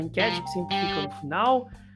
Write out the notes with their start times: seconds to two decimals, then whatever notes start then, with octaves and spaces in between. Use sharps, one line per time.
0.20 F3 A#5
0.45 G5
0.71 G3 G5